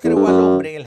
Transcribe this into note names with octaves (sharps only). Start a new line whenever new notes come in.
E2
G2
F#2